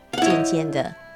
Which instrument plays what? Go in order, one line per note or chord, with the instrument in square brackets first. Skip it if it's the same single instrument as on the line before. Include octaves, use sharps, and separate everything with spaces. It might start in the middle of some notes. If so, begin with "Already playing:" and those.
[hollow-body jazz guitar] F5
F#5
E4
C#5
D#5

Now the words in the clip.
渐渐的